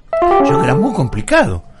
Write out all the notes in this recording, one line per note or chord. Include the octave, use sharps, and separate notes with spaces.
E5
F4
G4
C#4
A4